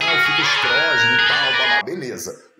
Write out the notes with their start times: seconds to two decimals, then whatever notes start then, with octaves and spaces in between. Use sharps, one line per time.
0.02 G#4
0.08 F#4 F6
0.26 G#4
0.45 D5
0.56 G#4
0.63 A#4 F#6
0.77 G#6
0.91 F#6
0.98 G#6
1.05 F#6
1.19 G#4
1.32 D5
1.42 B4
1.53 A#4
1.64 G#4